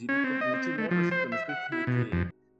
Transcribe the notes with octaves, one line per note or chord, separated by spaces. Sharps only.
C#4
C4
D#5
C4
A3
F3
C5
E5
F#5
E4
B2
F2